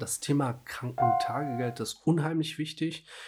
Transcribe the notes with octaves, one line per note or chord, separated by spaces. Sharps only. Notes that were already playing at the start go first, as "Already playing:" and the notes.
F5 F#5 C6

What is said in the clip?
Das Thema Krankentagegeld ist unheimlich wichtig.